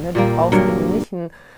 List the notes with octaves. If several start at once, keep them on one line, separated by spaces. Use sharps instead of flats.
A#2 G3 A#3
G2 D3 F#3 A#4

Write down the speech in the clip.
Ne? Du brauchst eben nicht ein